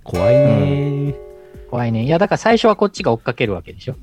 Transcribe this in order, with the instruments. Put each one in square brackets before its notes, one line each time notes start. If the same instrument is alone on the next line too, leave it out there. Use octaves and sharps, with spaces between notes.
[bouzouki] F#4 G#4 D5